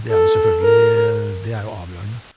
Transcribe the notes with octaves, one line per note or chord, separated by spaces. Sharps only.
A4
A#4